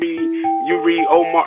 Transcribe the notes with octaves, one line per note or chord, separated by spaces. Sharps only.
E4
G5
A4
G5